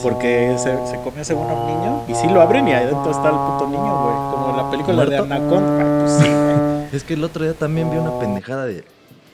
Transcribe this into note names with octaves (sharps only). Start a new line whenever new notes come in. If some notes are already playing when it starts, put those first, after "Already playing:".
Already playing: B2
A#2
A#2
C#3
C#3
D3
B2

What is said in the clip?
porque se, se comió según a un niño y sí lo abren y ahí dentro está el puto niño, güey. Como la película de. Anaconda. Ay, pues sí, güey. Es que el otro día también vi una pendejada de